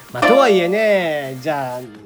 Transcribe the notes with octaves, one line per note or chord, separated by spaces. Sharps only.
A3 F4 D5